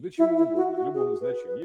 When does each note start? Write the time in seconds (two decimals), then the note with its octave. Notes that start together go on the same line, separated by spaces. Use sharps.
0.18 E4
0.37 E4
0.56 F#4
0.76 F#4
0.94 G#4
1.21 B4
1.47 B4